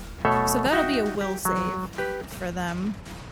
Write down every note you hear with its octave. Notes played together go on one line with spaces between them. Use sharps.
B2 A3 A4 C#5 E5
D#4 F#4 E5 G5
G4
F#3
G4 B4